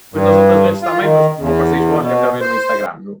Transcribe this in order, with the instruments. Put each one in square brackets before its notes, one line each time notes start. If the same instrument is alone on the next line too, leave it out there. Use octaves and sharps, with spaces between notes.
[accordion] G2
F4
D#3
E2
B2
C5